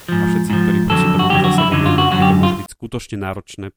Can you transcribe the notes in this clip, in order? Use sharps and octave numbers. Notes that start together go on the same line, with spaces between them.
G#2 F3
G#2 F3
F2 D3 F#3 A4
F#4
F2 D3 F#3 G4
F#4
E4
F#2 D3 F#3 D#4
F4
F#4
F#2 D3 F#3 F#4
G4
F4